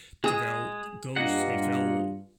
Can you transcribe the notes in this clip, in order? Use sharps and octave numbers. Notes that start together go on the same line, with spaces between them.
G#3 G#4 D#6
G2 A#3 F4 D#5 F#5